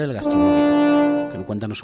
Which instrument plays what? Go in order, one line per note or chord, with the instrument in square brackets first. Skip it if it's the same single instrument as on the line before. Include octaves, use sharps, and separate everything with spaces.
[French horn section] D2 C3 F3 A#3 D4